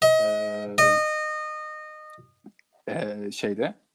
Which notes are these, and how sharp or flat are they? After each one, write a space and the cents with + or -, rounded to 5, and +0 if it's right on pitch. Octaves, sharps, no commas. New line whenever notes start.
D#5 +30
D#5 -25